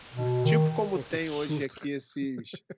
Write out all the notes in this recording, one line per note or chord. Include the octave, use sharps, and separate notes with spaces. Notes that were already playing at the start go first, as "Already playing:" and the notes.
B2
D#3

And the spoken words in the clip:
tipo como Pô, tem hoje aqui esses.